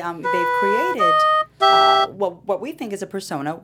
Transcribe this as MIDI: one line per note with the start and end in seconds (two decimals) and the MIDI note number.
0.24 0.93 71
0.99 1.41 75
1.61 2.04 67
1.61 2.04 76